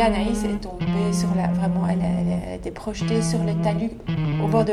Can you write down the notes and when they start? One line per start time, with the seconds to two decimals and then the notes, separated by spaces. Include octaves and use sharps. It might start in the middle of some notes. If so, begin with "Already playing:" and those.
Already playing: G#3
0.81 E3
0.87 F3
3.01 E3
4.08 E3
4.17 D#3
4.25 D3
4.32 D#3